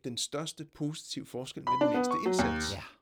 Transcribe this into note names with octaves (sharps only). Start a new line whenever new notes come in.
B5
D4
B3
C#6
F#3
D#2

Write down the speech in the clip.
den største positive forskel med den mindste indsats. ja,